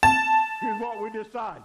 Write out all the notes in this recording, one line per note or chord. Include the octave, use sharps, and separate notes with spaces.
A5